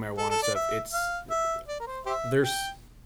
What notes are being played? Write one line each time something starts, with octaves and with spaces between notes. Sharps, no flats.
A4
A4
D5
E5
F5
E5
D5
A#4
C5
G4 C5 E5
G5